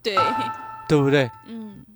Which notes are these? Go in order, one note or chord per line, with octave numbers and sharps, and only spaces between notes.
A5 E6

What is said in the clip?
对，对不对？嗯。